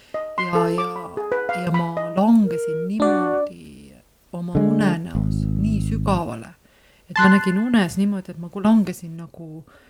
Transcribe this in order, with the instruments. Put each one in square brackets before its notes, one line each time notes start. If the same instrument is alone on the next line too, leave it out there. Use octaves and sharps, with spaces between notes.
[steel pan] D#5
C6
A4
D6
B5
G#4
B4
F5
B5
D#5
[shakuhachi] A#4
[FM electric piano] D4 D5 [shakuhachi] F#4
[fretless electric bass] D3 G#3
G#1
[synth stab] A5 C6 F#6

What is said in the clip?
ja, ja, ja ma langesin niimoodi oma unenäos nii sügavale, et ma nägin unes niimoodi, et ma langesin nagu